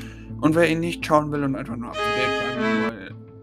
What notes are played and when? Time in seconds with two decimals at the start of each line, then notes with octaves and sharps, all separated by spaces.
1.94 G#4 D#5
2.57 A3 E4